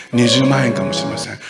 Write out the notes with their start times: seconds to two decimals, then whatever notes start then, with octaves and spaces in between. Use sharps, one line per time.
0.13 B3 D5
0.22 C#5
0.32 G3 C5
0.41 C#5
0.54 C#3
0.75 E3
0.96 A#2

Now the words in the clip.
20万円かもしれません。